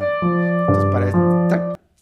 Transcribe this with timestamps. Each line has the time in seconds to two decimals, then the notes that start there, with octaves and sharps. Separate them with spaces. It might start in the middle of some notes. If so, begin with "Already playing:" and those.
Already playing: D5
0.22 F3
0.68 G2
1.14 F3